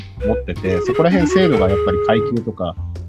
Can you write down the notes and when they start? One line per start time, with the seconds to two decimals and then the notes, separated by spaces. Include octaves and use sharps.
0.21 B4
0.64 F#4
0.70 G#4
0.86 F#4
0.94 G#4
1.11 C#4
1.19 D4
1.30 F#4
1.40 G#4
1.51 A4
1.68 G#4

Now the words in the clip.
思ってて、そこら辺制度がやっぱり階級とか